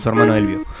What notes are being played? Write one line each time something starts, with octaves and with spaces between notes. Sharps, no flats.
D#4 G#4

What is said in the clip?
su hermano Elvio,